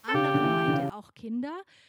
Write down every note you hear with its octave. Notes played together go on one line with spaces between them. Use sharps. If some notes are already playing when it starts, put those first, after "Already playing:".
A4
C#3 G4
D3
E3
D3
C#3